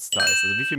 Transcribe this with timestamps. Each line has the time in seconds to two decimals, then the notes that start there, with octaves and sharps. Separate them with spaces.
0.12 F#7
0.20 G6
0.27 E7